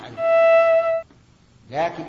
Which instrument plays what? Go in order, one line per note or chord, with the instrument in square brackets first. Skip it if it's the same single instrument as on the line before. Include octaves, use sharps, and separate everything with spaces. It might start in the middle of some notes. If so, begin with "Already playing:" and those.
[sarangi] E5